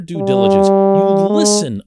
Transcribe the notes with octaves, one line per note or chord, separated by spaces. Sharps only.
G3
G#3